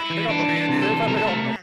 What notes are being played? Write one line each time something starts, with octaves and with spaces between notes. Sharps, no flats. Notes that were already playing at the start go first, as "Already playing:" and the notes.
Already playing: E4
E3
E3 D4
E3
D4
C3
A4
E3
C3 A#4
A4
A3 A#4